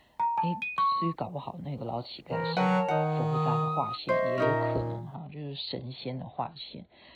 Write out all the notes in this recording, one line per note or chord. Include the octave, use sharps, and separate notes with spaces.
A#5
A5
D#7
C#6
E3 A#4 C5
F#3 A#4 B4 C#5 F#5 G5 A5
D#3 D#4 F#5
D#6
C5 D#5 E5 C#6
A#2 C#4 D#4 A#4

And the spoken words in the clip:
诶所以搞不好那个老乞丐是佛菩萨的化身，也有可能哈，就是神仙的化身，